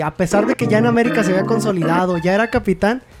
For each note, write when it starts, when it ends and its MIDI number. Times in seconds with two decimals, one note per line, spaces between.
0.31 0.53 59
0.31 0.53 63
0.31 0.53 64
0.31 0.53 66
0.31 0.53 68
0.31 0.53 70
0.61 0.95 47
0.61 0.95 50
0.61 0.95 58
1.05 1.39 52
1.05 1.39 62
1.05 1.39 63
1.05 1.39 72
1.05 1.39 75
1.05 1.39 81
1.40 1.70 49
1.40 1.70 56
1.40 1.70 58
1.40 1.70 65
1.82 1.99 58
1.82 1.99 60
1.82 1.99 63
1.82 1.99 64
1.82 1.99 73
1.82 1.99 74
2.10 2.56 81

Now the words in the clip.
a pesar de que ya en América se había consolidado, ya era capitán,